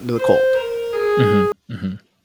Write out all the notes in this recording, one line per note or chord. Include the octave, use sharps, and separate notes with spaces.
C5
A#4
G#4